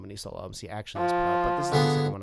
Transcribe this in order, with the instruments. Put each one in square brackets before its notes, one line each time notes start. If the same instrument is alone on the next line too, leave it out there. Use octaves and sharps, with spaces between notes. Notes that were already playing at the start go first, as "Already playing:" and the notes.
[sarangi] F3
[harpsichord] D3 B3 G#4